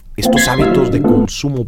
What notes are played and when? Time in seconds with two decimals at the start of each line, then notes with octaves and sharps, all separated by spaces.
0.23 F3 A#3 C4 F4
0.36 C6 G#6 A6 B6 C7
0.58 G3 A#3 D#4 E4 E5 F5
0.71 F#3
0.90 G2 D3
1.04 A3 B3 C4 F4 A4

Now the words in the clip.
estos hábitos de consumo?